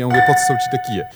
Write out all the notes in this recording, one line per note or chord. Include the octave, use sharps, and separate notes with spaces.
F#5 A6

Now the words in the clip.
Ja mówię, po co są ci te kije?